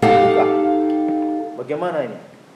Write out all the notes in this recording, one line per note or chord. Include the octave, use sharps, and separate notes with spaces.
D#4 G4 A4 F5 F#5